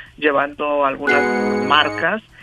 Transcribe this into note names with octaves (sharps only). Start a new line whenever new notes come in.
G#2 G#3 B3 F#4 G#4 F#6 C7 C#7